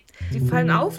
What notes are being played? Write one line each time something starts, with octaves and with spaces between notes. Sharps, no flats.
F2
C3
B2
E3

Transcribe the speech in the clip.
Die fallen auf.